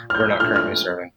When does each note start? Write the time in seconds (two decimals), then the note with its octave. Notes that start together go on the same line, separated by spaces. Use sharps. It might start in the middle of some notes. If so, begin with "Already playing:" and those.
Already playing: A#2
0.10 F6
0.15 G6
0.20 F6
0.30 G6
0.40 A#2 A3 D4 F6
0.56 F6